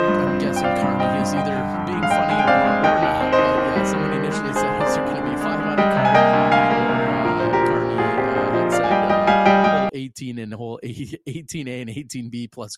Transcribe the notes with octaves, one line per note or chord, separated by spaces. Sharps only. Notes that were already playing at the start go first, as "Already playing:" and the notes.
Already playing: F3 C5 D#5
G2
C4
G2
G5
C4 D5 F5
G2
C4 D#5 G5
G2
D3 D#5 G5
D3
F2
G#3
F5
G#3 D#5 G5
G#3 G#5
G5
C4 D5 F5
G#3
D#2 D#5 G5
D#2
C4
C5 D#5
D#2
D#2
G3
D#3
D#2
G#3
D2
G#4 C5
D3
A#4 D5
C4
D2
D3
G#3
G#3
G3 D#5 G5
C3
G#5
A#3 D#5 G5
D2
D2 F5 G#5
A#3
C3
D2
F3 A#4
A#2 C5
G4 A#4
F3
F3
A#2 F4 G#4
C4 G4
A#1 G#4 C5
F3 C5 D#5
A#3 D5 F5
G#5
G3 D#5 G5
G3 D#5 G5
G3 F5 G#5
G3 D#5 G5
G3 D#5 G5